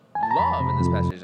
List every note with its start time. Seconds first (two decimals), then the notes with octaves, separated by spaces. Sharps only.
0.15 G#5
0.23 A5
0.31 A#5
0.39 F2 B5
0.60 C3
0.81 F2